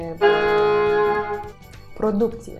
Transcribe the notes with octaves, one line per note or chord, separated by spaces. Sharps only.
G#3 F4 G#4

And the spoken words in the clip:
uh, producție.